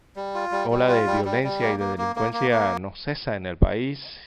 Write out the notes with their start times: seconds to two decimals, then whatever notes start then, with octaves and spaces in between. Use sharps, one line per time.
0.16 G3
0.34 F4
0.51 G3
0.70 G3
0.88 F4
1.07 G3
1.25 G3
1.43 G3
1.61 A#3
1.80 A#3
1.98 A#3
2.16 A#3
2.33 A#3
2.51 A#3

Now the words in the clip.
ola de violencia y de delincuencia no cesa en el país.